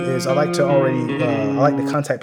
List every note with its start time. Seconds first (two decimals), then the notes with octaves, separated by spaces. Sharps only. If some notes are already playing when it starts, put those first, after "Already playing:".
Already playing: F3
0.29 F3
0.70 D#3
1.09 C#3
1.20 D#3
1.29 C#3